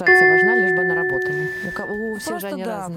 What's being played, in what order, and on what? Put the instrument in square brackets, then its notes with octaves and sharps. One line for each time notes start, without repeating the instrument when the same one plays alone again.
[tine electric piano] F#4 C7 [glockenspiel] A6